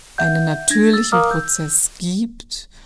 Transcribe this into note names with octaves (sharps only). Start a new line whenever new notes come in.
E5 F#5 G6
D4 G#6 A#6
E6 A6
A#4 F5 A#5 D6 D#6 F6
E6 G6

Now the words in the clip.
einen natürlichen Prozess gibt,